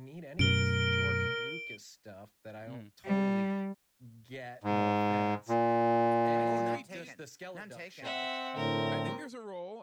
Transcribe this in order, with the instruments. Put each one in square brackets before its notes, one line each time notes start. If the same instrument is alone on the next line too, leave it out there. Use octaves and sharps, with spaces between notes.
[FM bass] F#2 [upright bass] B2 A3 [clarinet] A#4 [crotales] D7 G7
[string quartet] G3
[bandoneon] G#2
A#2
[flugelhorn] C4 [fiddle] E5 F#5
[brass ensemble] A2 D3 [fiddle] A#4